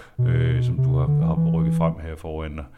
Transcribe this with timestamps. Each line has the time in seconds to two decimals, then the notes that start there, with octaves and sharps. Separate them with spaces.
0.18 B2
0.77 C3
1.07 D3
1.22 E3
1.37 E3